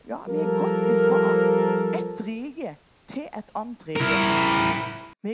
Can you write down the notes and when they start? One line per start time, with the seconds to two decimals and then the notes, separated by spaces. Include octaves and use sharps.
0.27 F3 G3 A#3 A4 A#4
3.96 E4 A#4